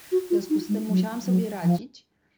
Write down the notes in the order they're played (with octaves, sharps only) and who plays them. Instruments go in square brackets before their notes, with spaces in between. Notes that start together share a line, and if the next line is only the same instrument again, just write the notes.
[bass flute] F#4
F4
D#4
G#3
F#3
F#3
F3